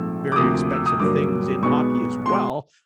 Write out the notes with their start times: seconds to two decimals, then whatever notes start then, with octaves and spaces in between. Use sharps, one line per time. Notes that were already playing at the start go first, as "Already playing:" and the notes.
Already playing: A#1 G#2 F3 A3 C4 E6
0.32 D6
0.36 D2 C3 F3 A#3 D#6
0.73 E6
0.86 D#6
0.99 G2 D3 F#3 A#3 D6
1.63 B1 B2 G#3 B3 C#6
2.26 B2 G#3 C6